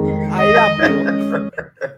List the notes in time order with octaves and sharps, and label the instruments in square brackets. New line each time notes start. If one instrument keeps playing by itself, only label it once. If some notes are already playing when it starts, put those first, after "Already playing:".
Already playing: [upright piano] F2 D#3 G#3
[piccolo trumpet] D#5
[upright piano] G#3 C#4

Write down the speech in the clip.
Aí abriu.